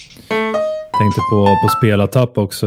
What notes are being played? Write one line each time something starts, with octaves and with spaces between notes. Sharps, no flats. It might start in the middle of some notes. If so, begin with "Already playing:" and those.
A3
D#5
B5
C6
A5
E6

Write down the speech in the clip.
Tänkte på, på spelartapp också.